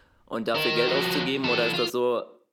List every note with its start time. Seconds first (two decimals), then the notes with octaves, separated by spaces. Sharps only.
0.55 A#4 D#5
0.88 F3 F#4
1.44 E3 A4
1.73 F4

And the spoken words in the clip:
und dafür Geld auszugeben oder ist das so,